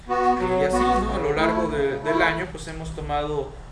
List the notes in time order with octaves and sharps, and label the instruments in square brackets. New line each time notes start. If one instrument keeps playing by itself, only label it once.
[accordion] B3 F#4
F#3
B3 F#4
C#3
A3 E4
C#3
A3 E4